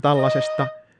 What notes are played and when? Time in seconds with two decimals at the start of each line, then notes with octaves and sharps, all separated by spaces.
0.17 D#5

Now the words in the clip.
tällaisesta